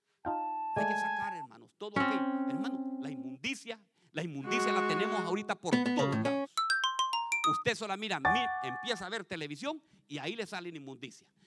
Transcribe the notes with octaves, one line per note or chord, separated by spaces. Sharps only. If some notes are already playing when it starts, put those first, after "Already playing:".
D#4 F4 G5 A5
G#3 A3 D5 G#5
C4 C#4
G#3 F#4
B3
B3
C#3
A2
C#4
E6
G6
C6
C6
A#5
D7
D#6
F#5 G#5 C#6 D6 A6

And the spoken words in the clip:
Hay que sacar, hermanos, todo aquello. Hermano, la inmundicia, La inmundicia la tenemos ahorita por todos lados. Usted solo mira, empieza a ver televisión y ahí le sale la inmundicia.